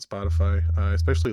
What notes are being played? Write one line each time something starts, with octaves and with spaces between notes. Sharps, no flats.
E2